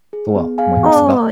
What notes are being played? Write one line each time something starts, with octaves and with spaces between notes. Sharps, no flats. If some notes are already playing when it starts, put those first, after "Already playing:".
G#4
B3
G#4 F5 G#5
B3